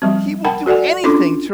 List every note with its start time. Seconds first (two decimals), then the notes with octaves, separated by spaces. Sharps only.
0.02 F3 G3 C4
0.45 A#4 F#5 G5 A5 B5
0.66 F#4 A4 D5 F#5 G#5
1.04 C#4 D4 F4 A4 C6 D6